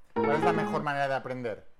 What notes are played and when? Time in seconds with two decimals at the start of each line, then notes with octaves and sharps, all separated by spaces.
0.16 A2 A#4
0.24 A4
0.32 A2 A#4
0.42 G#4
0.55 G#3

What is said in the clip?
¿Cuál es la mejor manera de aprender?